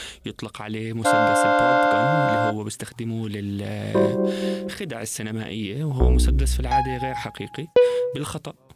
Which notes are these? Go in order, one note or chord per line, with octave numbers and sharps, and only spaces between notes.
D4 C5 F5
G3 E4 F#4 C5
B1
G#5
B4